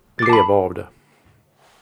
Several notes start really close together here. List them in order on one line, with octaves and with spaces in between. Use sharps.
A6 D6 C7 A5 B5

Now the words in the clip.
leva av det.